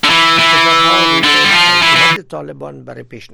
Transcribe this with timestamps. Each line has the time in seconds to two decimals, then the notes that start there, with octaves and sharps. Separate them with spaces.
0.04 D3
0.10 E3
0.39 E3
1.24 D3
1.44 G3
1.53 F3
1.82 E3
1.96 E3